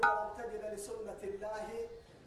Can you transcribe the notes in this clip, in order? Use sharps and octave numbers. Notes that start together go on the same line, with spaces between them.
G#5 A#5 D#6 F6 F#6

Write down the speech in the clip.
ولن تجد لسنة الله